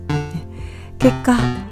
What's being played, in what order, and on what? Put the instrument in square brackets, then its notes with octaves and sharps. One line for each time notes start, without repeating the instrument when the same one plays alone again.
[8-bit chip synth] D3
C3
B2